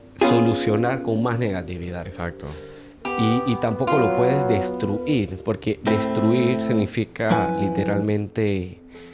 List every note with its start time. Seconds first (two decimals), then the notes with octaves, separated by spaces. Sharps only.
0.21 B3 C#4 F4 G#4
3.05 B3 G4
3.87 F#3 F4
5.87 A2 A3 C4 E4
7.31 F#2 F3 E4 B4 G#5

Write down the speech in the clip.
solucionar con más negatividad. Exacto. Y, tampoco lo puedes destruir, porque destruir significa literalmente